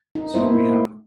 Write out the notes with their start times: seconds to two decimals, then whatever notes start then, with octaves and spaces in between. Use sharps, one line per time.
0.15 D#4
0.34 A#3 B3 E4 C5